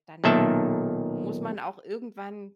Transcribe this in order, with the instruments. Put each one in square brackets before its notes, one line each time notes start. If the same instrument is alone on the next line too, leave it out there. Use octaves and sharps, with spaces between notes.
[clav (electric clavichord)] B1 A#2 D#3 E5 A5